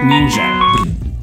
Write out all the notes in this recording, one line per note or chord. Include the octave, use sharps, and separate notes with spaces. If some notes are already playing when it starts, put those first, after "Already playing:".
Already playing: B3
A#5
F#3 C6
C#6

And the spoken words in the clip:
Нинджа. Блин,